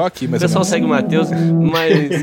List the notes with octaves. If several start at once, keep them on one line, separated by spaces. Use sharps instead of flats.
D#3
E3
E3
F#3
G#3
B3
B3
G#3
E3
F#3
E3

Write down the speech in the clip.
aqui, mas O pessoal segue o Matheus, mas.